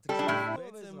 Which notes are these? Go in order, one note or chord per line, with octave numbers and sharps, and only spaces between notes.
G3 A4
D4
A2 E4